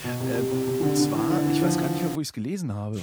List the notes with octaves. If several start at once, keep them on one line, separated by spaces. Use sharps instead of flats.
B2
C3
C3
C3
C3
D3
D3
E3
D3
E3
F3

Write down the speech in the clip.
Ähm, und zwar, ich weiß gar nicht mehr, wo ich es gelesen habe.